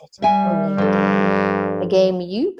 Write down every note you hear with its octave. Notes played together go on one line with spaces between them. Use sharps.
G3 E5 G#5
G2 F3 A4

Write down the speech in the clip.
it? Only a game. A game you